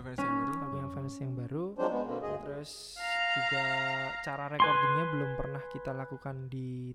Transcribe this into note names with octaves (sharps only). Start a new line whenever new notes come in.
C#4
F3 F#3 G#3 C4 D4 C5
G#3 B3
B2 D3 A#3 C4
D2 G2 G#4 D#5
F5 A#5
B4 G#5 C6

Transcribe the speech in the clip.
fans yang baru. lagu yang Hmm. fans yang baru terus juga cara recordingnya belum pernah kita lakukan di